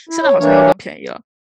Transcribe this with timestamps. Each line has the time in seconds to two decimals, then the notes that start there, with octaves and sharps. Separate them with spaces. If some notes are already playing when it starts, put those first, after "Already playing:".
0.09 E4
0.23 C#5
0.38 E3 A#3 D4 C#5